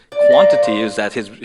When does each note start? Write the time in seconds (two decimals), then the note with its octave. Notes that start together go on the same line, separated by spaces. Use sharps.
0.12 D5
0.33 A#5
0.44 A#2 F3
0.52 D5
0.63 C5